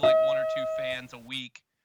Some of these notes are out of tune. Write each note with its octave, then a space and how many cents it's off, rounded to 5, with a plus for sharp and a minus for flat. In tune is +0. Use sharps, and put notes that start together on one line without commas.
D#5 +40